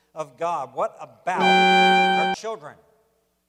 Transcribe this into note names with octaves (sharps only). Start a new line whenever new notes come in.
F#3 G5